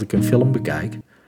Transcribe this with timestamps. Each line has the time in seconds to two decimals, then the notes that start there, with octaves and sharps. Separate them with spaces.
0.16 A#2 G3 A#3 D#4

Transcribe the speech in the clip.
ik een film bekijk.